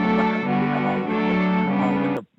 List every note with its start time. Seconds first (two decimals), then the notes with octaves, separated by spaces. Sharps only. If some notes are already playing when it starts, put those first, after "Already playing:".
Already playing: F#3 A3 D4 A4
0.46 D3 G3 B3 F#4
1.07 F#3 A3 D4 A4
1.66 C#3 G3 B3 D4